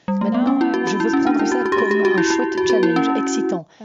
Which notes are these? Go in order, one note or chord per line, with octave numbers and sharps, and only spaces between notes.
G3
A3
B3
C#4
E4
F#4
F#4
E4
C#4
D4
E4
F#4
F#4
G4
F#4
G4
F#4
E4
E4
F#4
F#4
E4
C#4